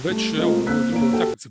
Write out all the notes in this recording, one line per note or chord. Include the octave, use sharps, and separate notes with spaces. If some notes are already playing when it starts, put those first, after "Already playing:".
G3 A3
G#3 A3 C4 F4 A#4 D#5
A#3 C4 E6 F#6 B6
A#3 C5 C#5 D7
F#4 G4 A4 F#5 G5